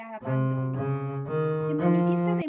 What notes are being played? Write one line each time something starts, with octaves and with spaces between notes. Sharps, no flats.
C3
C#3
D#3
F3